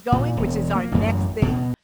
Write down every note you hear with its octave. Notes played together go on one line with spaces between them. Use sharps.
A#2
E1
A#3
A1 F#2
B2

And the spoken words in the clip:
going, which is our next thing,